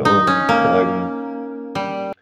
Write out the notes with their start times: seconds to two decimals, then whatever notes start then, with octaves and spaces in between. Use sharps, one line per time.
0.05 D#4
0.27 C#4
0.49 A#3
1.75 G3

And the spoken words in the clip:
und sagen: